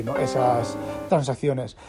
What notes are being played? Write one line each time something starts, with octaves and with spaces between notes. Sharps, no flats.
C#5
G3 C4 C5
D4 D5
G#2
C#4 C#5
D#3
C#5
D5